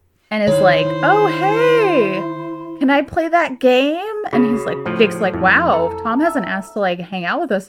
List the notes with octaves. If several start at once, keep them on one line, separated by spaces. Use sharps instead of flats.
D#3 E4 C5 C#5
C#3 F#4 G#4
A2 F3
F2 E4
A4 A#5
E5